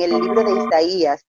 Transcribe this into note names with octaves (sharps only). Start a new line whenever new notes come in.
A#3 A4 D#5 F#5 C6 D6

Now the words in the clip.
el libro de Isaías,